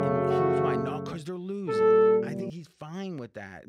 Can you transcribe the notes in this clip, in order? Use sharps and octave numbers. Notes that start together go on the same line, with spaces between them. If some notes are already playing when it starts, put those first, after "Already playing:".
Already playing: F#2 C#3 F#3 A3
F#4
A#2 G3 A4